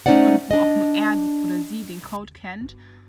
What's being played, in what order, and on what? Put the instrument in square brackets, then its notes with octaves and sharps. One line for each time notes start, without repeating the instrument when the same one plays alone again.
[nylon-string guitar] A3 C#4 D#4 C5 D5 F#5
D4 D#5